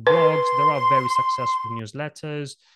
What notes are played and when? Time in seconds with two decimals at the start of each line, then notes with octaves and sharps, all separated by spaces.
0.07 B4 C6